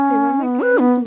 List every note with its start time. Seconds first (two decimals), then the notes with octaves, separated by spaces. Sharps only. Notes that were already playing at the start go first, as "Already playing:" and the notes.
Already playing: C#4
0.43 B3
0.61 B4
0.79 B3